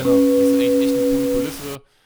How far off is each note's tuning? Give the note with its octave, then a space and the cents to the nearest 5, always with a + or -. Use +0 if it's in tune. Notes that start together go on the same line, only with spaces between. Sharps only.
C#4 -5 B4 +0